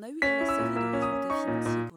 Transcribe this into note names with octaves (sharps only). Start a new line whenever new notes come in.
C#4 B6
E4
E6
A#2
A#3 E6
C#4
D#6
C#4
D#4 C#6
A#2
A#2